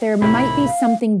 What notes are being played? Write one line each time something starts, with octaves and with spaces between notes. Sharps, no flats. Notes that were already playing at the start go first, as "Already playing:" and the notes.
C2 A2 C3 D#3 E4 B5
F5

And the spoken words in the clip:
there might be something